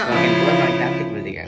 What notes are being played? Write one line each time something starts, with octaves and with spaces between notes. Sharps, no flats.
C#3 F3 E4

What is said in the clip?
Semakin tua semakin cantik berarti kan.